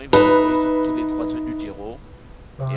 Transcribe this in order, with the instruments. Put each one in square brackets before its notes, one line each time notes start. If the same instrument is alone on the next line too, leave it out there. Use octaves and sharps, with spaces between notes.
[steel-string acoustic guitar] D#4 E5 [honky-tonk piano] B4